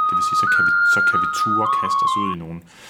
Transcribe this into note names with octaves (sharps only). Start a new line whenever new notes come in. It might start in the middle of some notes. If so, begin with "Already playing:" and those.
Already playing: D#6
F#6
F6
D#6
D#6
C6
C#6
C6
C#6
C6